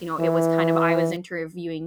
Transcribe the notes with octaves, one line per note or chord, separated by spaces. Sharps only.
E3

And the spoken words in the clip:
you know it was kind of i was interviewing